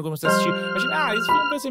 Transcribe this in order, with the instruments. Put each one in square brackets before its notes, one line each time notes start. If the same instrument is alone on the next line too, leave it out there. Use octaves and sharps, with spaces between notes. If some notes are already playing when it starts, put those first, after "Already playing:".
[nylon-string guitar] F3 G3 D#5 [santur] C5 C6 [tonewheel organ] F6
[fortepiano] B5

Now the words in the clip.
eu comecei a assistir, eu achei, ah, esse filme vai ser